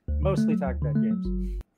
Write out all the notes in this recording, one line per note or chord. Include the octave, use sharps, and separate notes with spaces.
D2
D3
A3
F#3
D2
D3
A3
F#3
G1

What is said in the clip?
mostly talk about games.